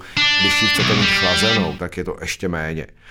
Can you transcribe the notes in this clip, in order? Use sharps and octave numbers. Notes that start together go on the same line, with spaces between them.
D4
B1
G3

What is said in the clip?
Když ji chcete mít chlazenou, tak je to ještě méně.